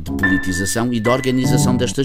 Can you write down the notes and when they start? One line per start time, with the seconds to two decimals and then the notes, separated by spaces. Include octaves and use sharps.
0.08 C#2
0.23 A6
1.05 B6
1.44 D3
1.60 G2